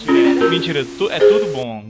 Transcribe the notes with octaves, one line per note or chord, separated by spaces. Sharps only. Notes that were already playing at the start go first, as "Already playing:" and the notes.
C#4 F4
C#4
F#4 A#4
G#4 C5